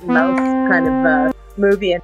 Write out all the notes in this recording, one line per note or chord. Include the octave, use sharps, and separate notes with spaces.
B3
C4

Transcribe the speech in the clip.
and mouse kind of uh, movie.